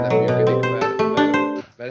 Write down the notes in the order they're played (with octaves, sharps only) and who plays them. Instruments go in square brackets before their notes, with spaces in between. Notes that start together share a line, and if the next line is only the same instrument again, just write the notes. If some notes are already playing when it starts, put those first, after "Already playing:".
Already playing: [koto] B2 C4
[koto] F#3 [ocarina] A4
[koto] B2 [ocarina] B4
[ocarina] A4
[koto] C4 [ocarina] G4
[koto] C5
A4
A3
D4
C5